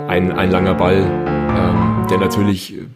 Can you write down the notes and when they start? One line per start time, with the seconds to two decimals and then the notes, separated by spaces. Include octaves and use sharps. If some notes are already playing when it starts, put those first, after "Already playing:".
Already playing: D3
0.09 F3
0.33 D2
0.55 D2
0.80 D3
1.03 F3
1.26 D2
1.49 A1 D6
1.73 A2 B5
1.82 C6
1.97 F#3
2.07 B5
2.12 C6
2.20 A#3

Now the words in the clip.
ein, ein langer Ball, ähm, der natürlich